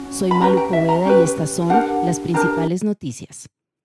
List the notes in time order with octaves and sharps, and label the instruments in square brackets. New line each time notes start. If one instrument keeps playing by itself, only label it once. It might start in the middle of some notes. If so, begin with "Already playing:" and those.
Already playing: [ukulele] C#4 F#4
B5
C#4 G4 B4 A#5
G5
E5
A#5
C#4 G4 B4 G5
D4 G4 A#4 F#5
D4 G4 A#4 A#5